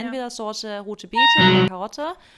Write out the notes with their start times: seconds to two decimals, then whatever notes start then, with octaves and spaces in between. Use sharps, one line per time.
1.16 A#5
1.39 C2 F#3